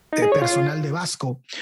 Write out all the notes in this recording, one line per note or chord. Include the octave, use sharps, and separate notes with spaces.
D#4
G#4
C#5
F4